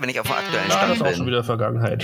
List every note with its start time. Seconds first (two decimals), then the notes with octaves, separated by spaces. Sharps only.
0.26 G3
0.49 E3
0.72 G3
0.85 A#3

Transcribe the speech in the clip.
Wenn ich auf dem aktuellen Stand bin. Ja, das ist auch schon wieder Vergangenheit.